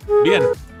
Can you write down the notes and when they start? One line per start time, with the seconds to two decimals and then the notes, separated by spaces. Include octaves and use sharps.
0.08 G#4
0.26 A#4
0.36 B4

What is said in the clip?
Bien.